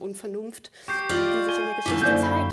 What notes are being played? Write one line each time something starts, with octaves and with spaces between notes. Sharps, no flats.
G4 C#6 G6 C7
F4 D5 D#5
G#5 G7
F#2 D3 D#4 E4 B6
A#3 E4 C5 D5 F5 G6
F5 G5 B5